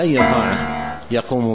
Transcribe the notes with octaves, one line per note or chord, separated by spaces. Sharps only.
D2 A#3 E5 B5 B6 C7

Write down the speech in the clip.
أي طاعة يقوم